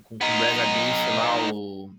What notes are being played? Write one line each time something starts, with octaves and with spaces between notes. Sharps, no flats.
B3 D#4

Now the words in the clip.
com, com Brass Against lá, o,